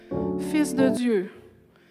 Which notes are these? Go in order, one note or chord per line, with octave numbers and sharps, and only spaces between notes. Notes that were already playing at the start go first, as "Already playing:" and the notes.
D2 D3 F#3 C#4
D3 G3 D4 A4 E5